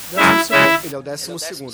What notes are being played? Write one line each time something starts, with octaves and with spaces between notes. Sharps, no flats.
F#2 C#3 G#3 E4 E5
C#3 G#3 C#4 E4 E5